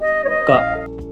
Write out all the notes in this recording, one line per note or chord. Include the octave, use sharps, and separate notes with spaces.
D#5
C#5
D#5
F5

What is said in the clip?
が